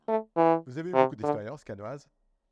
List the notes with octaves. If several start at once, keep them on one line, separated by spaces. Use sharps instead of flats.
A3
E3
C3
D3